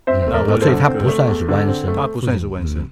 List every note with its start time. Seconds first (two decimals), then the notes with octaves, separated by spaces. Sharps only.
0.07 C4 C5 E5
0.22 C5
0.28 A3
0.34 A#4 D5
0.48 E2
0.62 A4 C5
0.67 D3
0.87 C4
1.08 A3
1.28 E2
1.48 D3
1.68 C4
1.88 A3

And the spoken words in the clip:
嗯，那我所以他不算是弯生，他不算是弯生。